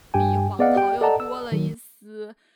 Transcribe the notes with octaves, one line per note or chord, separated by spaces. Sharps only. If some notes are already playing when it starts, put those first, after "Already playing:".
G2 G4 G5 G#5
B3 G#4 D5 D#5 F5 F#5
G4 G5
A4 D5 D#5 F#5 A5 A#5
E6
D#3 F#3